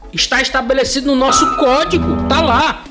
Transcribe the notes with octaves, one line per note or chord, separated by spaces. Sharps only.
D#6 E6
E2 G2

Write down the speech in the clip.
Está estabelecido no nosso código. Tá lá.